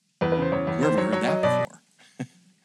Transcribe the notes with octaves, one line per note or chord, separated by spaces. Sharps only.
E2 B4
C#3 B4
C5
E2 C#5
E2
D#3 C5
F#3 C#5
F#3 C#5
F#3 D#5
B2 D5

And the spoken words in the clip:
Where have we heard that before?